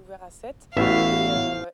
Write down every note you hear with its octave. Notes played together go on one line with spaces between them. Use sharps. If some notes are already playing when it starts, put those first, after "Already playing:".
A1 B3 E4 F#4 E5 F5